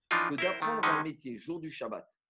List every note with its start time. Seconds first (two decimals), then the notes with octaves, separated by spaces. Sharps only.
0.11 E3 F3 D4 D#4 F4
0.38 E4 A#4 C5
0.62 D#3 A3
0.83 D3 D#3 G#3 C#4 D#4